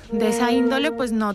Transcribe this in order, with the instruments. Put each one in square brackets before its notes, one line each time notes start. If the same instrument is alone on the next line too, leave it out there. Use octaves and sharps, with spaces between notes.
[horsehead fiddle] A#3 A#4